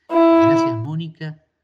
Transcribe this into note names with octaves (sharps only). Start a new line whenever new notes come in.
E4